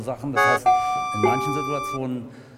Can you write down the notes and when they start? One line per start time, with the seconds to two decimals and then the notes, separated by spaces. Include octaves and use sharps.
0.36 G#4 C#5 F#5
0.66 F#5 D6
1.23 G4 G#5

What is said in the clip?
Sachen. Das heißt, in manchen Situationen